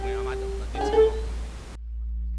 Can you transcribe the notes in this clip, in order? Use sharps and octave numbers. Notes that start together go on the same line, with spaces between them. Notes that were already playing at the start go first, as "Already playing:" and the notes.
Already playing: G4
G4
G#4
A4